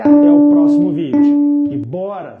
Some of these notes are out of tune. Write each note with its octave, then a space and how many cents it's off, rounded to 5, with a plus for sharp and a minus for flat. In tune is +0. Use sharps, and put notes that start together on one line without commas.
D4 -10
D4 -25